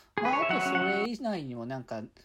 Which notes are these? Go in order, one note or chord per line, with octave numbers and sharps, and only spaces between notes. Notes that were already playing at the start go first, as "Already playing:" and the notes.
G#4
B4
C#5
E5
F#3 F#5
C#4
F#5
F#3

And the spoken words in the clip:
まああとそれ以内にもなんか、